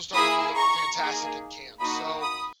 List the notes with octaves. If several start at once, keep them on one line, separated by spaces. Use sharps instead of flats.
A#3 E4 G#4 B5 D#6
A#5 C#6
A#3 D#4 G#4
A#3 D#4 F#4 B5 D#6
B5 D#6